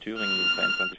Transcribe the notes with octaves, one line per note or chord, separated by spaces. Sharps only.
F6